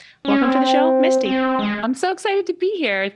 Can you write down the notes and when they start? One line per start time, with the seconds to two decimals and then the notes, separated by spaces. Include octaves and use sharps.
0.25 C#4
0.43 C4
1.25 C4
1.59 G#3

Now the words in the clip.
Welcome to the show, Misty. I'm so excited to be here.